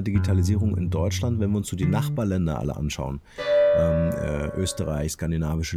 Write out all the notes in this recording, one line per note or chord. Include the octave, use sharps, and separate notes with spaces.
F#2
D3
C#3 B4 D5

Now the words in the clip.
Digitalisierung in Deutschland, wenn wir uns so die Nachbarländer alle anschauen, ähm, äh, Österreich, skandinavische